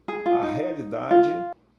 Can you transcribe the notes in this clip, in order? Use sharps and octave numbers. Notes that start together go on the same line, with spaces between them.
G#4
F4
D#4
F4